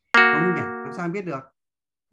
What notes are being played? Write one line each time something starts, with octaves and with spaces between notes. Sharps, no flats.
A#3 F#4